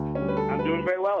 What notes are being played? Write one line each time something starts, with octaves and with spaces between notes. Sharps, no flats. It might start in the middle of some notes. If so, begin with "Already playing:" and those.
Already playing: D2
C#4
G3
B4
A4
D2
B4